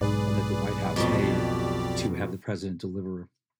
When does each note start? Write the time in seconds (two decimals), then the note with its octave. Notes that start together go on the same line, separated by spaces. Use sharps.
0.01 B1 G#2 G#4 B4 D5
0.96 F2 B2 G4 D5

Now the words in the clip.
that the White House made to have the president deliver